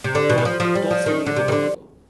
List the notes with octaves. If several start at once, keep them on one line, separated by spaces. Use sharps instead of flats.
C3
D3
B2
D#3
F3
F3
G3
F3
D#3
D3
C3
D#3
D3